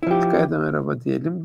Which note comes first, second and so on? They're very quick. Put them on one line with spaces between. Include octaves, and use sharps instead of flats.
E4 F3 G4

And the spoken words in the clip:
İlkay'a da merhaba diyelim.